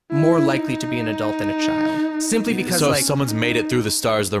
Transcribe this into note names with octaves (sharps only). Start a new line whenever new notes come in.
E4
D#4
B3
C#4
D#4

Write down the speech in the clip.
more likely to be an adult than a child, simply because so like if someone's made it through the stars, they're